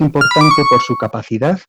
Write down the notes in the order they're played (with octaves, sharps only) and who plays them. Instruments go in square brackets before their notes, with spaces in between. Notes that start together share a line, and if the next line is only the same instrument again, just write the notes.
[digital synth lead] F6
B5
D6
C#6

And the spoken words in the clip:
importante por su capacidad.